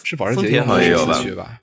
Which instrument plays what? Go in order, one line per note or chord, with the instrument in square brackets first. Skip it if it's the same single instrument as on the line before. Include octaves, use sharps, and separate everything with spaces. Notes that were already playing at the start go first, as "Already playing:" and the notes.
[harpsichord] B2 D#3 G3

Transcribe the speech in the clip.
是保时捷好像也有吧？